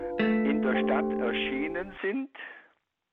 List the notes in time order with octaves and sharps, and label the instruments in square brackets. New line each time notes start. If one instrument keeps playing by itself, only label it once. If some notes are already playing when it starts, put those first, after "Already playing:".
Already playing: [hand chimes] D4 F4 B4 F5 A5
[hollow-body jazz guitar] A3
[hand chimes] D4 G4 C5 G5